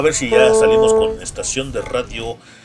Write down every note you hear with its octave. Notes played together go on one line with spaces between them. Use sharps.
A3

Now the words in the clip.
ver si ya salimos con estación de radio